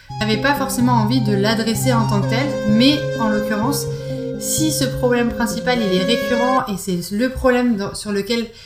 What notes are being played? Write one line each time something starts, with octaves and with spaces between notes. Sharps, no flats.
C3 G#5
G#5
C4
G#5
G3
G#5
C3 A#5
A#5
C3
G5
C4
G5
G3 G5
C3 G#5
G5
G#5
C3 A#5
C4 C5 C#5
G#3
C#3
C#3
C4
G#3
C#3 A#4
A#4
C#3
C5
C4
A#4
G#3 C5
C#3
C#3
C4
G#3
F3
F3 C#5
C4
G#3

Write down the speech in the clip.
N'avez pas forcément envie de l'adresser en tant que tel, mais en l'occurrence, si ce problème principal est récurrent et c'est le problème sur lequel